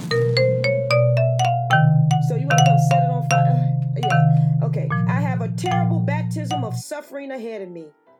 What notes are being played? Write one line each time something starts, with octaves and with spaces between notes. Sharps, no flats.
B2 A#4
C5
C#5
B2 D5
E5
F#5
F5
C3 D#3 G5
F#5
C3 D#3 F5
F#5
F5
F5
C3 D#3 F5
F#5
C3 D#3 F5
A#2 F3
F#5
A#2 F3 G5
B2 F#5